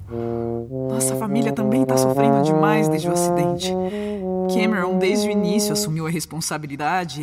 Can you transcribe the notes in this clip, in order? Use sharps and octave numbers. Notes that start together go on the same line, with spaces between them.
A#2
C3
C#3
C3
C3
C#3
D#3
F3
F#3
G#3
F#3
F#3
G#3